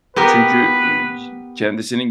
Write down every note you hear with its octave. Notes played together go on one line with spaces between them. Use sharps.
B3 G4 A#4 B4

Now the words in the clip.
Çünkü kendisinin